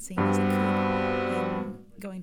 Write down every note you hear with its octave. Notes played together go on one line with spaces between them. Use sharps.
G2 G3 B3 C4 F#4